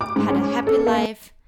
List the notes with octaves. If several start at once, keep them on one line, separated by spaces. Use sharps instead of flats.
D6
G#2
C#4
A4
A#3